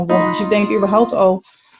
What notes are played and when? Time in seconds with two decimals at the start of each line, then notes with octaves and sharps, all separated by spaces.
0.10 D#4 F4 D#5 B5
0.41 F4